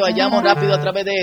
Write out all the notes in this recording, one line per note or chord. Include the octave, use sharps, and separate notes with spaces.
A3
C4
A#3
F4
D3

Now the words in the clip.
vayamos rápido a través de